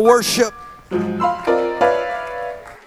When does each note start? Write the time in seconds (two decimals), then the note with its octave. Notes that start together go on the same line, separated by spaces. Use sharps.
0.05 D6 G#6
0.91 G#2 F3 F#3
1.20 F5 B5 C6 E6
1.47 C4 F4 A#4 D5 D#5
1.81 B4 C#5 D5 E5 F5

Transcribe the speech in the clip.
worship.